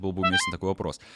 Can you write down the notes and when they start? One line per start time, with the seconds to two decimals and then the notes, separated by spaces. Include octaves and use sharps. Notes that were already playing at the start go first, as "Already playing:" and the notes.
0.22 E5
0.32 G5
0.40 C6